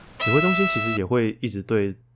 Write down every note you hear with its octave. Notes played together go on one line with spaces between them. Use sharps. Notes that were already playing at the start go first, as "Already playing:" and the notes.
E5